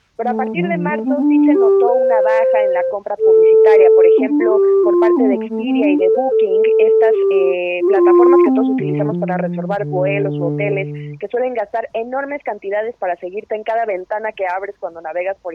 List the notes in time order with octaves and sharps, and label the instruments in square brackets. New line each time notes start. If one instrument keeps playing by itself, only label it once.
[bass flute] A3
F3
G3
F3
A3
C4
C4
D4
G4
C5
A4
C4
D4
F4
G4
F4
C4
A3
A3
C4
D4
A4
C5
A4
A4
G4
F4
G4
F4
C4
D3
F3
D3